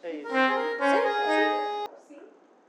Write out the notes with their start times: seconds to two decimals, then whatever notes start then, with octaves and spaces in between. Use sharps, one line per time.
0.24 A#4
0.32 C4 C5
0.48 G#4
0.56 A#4
0.80 C#4 C5
0.94 A#4
1.04 G#4
1.28 D#4